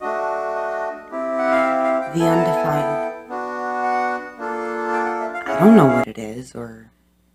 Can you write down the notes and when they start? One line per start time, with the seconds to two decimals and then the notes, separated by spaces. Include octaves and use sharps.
0.01 A3 D4 F#4 D#5
0.55 D#5
1.11 C4 E4 G4
1.38 F#5
1.52 F5
1.65 E5
1.83 F5
2.01 G5
2.19 B3 E4 A4 G#5
2.31 A#5
2.38 A5
2.56 G#5
2.74 G5
3.29 B3 D4 F#4
3.83 F#5
4.38 A#3 D4 F4 A4
4.93 G5
5.06 F#5
5.20 E5
5.34 F5
5.47 C#4 E4 G#4 F#5
5.61 G5
5.74 F#5
5.88 F5